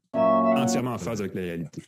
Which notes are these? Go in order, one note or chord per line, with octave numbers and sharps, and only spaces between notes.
A#2 F#3 C#4 E5
E5
F#5